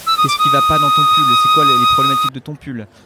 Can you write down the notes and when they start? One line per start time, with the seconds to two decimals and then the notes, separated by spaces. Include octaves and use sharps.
0.06 E6
0.17 D#6
0.28 D6
0.38 D#6